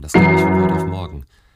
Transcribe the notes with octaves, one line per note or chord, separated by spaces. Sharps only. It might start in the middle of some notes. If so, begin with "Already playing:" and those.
F#2 E3 C7